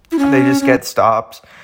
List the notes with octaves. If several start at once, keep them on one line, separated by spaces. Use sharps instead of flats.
E4
C#4
C#4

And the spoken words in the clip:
they just get stops.